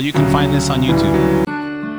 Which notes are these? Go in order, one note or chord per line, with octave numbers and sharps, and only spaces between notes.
D2 C#3 F#3 G3
D2 C#3 E3 G3
F#3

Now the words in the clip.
You can find this on YouTube.